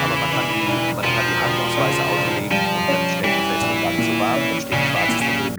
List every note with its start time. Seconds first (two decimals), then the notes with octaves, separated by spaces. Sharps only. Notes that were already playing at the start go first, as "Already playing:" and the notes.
Already playing: E2 C#3 E3
0.30 E1
0.66 E1
1.03 E1 F3
1.40 E1
1.77 C#3
2.14 E1
2.51 F3 G3
2.88 C#4
3.24 E3 G3
3.61 A#1
3.98 A#2
4.35 C#4
4.72 A#1 C#3
4.96 E3
5.09 A#2
5.21 C#3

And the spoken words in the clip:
Aber man kann die, man kann die Hand aufs weiße Auto legen und dann stellt man fest, wird gar nicht so warm. Dann steht ein schwarzes daneben,